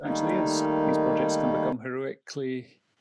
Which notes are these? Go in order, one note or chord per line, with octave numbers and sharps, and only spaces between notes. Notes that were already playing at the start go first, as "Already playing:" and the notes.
D#3 G3 A3 A#3 D#4